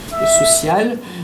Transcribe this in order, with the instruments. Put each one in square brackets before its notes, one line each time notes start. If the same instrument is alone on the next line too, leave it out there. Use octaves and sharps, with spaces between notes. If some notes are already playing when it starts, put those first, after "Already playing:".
[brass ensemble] E5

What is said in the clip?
social,